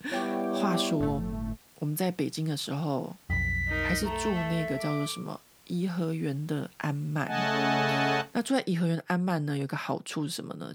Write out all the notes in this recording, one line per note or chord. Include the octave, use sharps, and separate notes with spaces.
G3 B3 E4 C#5 G5 D6
G1 A2 A3
B1 F2 B6
D#4 A#4
A3 A4 A#5
E5
D6
C#3 A3 D#5 F#5 G#5 A5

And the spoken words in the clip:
话说我们在北京的时候，还是住那个叫做什么颐和园的安曼。那住在颐和园的安曼呢，有个好处是什么呢？